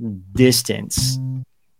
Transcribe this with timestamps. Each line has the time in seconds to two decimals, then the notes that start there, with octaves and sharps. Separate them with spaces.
0.35 A#2
0.97 C3